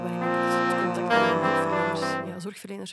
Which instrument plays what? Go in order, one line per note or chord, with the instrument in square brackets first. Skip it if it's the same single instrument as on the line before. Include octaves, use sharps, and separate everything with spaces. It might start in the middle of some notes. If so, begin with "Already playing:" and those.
Already playing: [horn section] A#2 F3
C4
G2 E3 A#3
C4
D4
C4